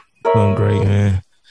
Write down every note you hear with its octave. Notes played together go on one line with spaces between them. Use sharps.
A#4 C#5 E5 B5